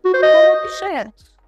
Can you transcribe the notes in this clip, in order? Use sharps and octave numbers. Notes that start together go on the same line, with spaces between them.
F#4
C5
D#5